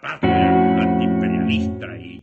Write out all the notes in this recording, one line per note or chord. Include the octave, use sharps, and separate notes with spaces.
F2 A2 C#4 F#4